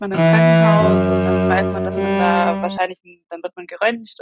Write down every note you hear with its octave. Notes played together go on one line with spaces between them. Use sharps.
E3
F#2
G3